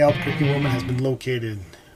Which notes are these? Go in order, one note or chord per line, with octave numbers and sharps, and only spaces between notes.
F3
D#3
C#3
F2